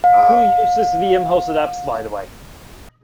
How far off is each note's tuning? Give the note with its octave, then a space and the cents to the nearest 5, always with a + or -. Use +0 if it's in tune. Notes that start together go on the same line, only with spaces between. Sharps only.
F5 +35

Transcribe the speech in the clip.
Who Uh, uses VM hosted apps, by the way?